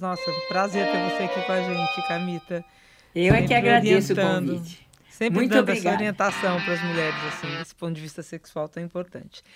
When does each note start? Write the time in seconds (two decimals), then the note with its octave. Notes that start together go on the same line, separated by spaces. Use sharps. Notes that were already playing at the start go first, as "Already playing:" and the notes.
0.13 C5 C7
0.72 A#3 D4 D#5 F5
1.28 B4 C#5 F#5
1.72 G5 D#6
3.30 C#3 G#3 B3
6.29 G2 C3
6.58 G3
6.95 F3 A3
7.43 E3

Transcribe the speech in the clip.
Nossa, prazer ter você aqui com a gente, Camita. Eu é que agradeço o convite. Sempre Muito dando obrigada. essa orientação para as mulheres, assim, desse ponto de vista sexual tão importante.